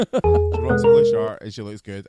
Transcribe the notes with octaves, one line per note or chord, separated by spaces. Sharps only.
E2 G#4
A4
B2 G#3 B3
A#4